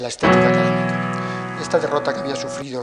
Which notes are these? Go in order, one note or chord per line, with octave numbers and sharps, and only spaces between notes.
B2 E3 F#3 E4